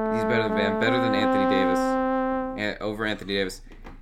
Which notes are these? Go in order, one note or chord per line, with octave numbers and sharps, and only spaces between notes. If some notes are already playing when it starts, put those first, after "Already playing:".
Already playing: A3
A3
C4
C4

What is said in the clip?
He's better than Bam. Better than Anthony Davis. And over Anthony Davis.